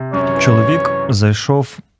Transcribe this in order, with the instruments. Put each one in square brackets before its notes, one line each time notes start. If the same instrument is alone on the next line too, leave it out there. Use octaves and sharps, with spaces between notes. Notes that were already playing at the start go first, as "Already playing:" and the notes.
Already playing: [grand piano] C3
[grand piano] F#2 [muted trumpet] C#5
[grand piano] E3